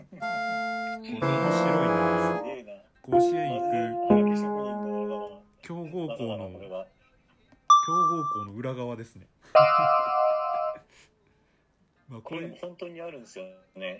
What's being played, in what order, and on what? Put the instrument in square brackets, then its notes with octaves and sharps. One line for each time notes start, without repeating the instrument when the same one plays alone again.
[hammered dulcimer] A3 [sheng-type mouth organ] F5
[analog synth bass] C#3 [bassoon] E3 [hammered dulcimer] A3 A#3 F4 [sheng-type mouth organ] C5
[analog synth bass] F3 [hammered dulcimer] D4 D#4 A#4
[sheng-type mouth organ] G#4
[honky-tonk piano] F4
G#3
[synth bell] D6
[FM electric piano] D#5 F5 F#5 C6 D6 E6